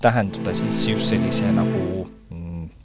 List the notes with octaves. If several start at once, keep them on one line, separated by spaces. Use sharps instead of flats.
C3 E3 A3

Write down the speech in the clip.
tähendada siis just sellise nagu mm,